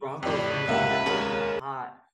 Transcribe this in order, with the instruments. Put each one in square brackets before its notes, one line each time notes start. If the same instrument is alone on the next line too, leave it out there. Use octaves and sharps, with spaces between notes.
[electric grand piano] F2 A2 [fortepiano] G4 D5 [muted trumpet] B4
[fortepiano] C#2 A#3 G4 [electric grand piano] D#5 E5 F#5
[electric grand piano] D#2 G#3 [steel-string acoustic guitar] C#4 G#4 A#4